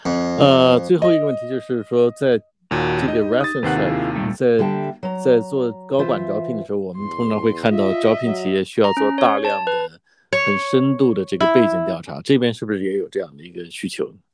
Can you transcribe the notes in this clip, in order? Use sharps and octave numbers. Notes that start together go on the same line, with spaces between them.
F2
D#5
D#2 A#2 F#4 A#5
D#4 G4 D#5
D#6 A6
D#2 C3 D#3 B4 C5 F#5
E4 F4 G#4
A#2 G3 A3
D3 G3 A#3 E5 G5 A5
F#3 A#5
E3 F4 C5 E5
E2 C6
F4 D#5 E5
F#3
A#5
C#4
C#5
A5
B4
C#5
E4